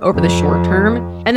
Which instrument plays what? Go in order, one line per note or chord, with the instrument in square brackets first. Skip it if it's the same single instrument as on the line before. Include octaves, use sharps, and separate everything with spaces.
[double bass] F2